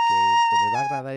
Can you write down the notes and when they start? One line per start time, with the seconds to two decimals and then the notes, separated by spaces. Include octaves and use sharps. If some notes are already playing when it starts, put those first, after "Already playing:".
Already playing: A#5
0.75 G#5